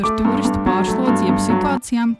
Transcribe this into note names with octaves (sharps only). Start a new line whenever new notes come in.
A3 D6
G2
G2
F#3
A3
G2
G2
F#3